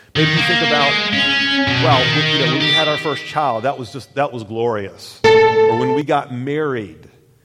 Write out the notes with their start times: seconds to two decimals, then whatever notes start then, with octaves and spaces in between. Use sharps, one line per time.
0.16 D#3
0.37 A#3
0.80 G#3
1.13 C#4
1.68 B2
1.92 D#3
2.61 G4
5.24 A4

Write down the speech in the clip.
maybe you think about well, you know, when we had our first child, that was just, that was glorious. Or when we got married.